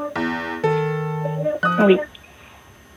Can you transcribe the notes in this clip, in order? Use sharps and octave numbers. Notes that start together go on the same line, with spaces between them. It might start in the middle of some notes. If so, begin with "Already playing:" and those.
E2
D#3 A4
F3 D#6 F#6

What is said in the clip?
Oui.